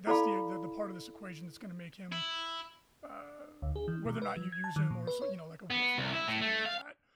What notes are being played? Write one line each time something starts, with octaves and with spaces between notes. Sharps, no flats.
E4 A4 D5 F5 B5
E4
D2
G#4
E3
B2
B4
F3
G#6
A5
D#3
A#2
B4
C#5
B3
C2
E4
A2
A3
F5